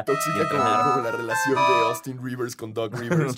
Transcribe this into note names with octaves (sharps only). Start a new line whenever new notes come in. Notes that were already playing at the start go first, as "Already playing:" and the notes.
D#5 E5
B3 E6
A#4
C5 A5
E4 D5 D#6